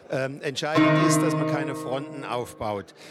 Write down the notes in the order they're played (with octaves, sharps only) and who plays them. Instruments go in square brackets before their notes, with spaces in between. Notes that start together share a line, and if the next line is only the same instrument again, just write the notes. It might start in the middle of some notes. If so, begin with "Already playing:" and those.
[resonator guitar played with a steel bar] C3 D#3 D#4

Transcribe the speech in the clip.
Ähm, entscheidend ist, dass man keine Fronten aufbaut.